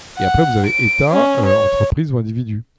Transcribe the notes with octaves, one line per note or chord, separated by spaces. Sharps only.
F#5
D7
C#4
C#5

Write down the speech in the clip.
Et après, vous avez État, entreprise ou individu.